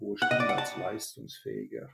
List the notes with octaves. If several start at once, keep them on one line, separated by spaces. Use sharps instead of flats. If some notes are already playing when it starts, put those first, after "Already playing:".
F#5
D#5
D5
F#5
A5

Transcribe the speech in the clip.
hohe Standards leistungsfähige